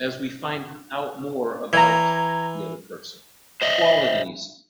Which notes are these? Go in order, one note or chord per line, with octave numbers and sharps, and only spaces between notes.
E3 A#5 G#6
C5 D#5 E5